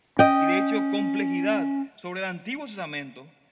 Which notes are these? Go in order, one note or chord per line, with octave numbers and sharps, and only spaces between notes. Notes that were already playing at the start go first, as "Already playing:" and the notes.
C#4 D#5 G5